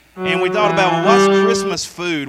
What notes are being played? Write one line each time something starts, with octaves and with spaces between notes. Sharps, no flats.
F#3
E3
G3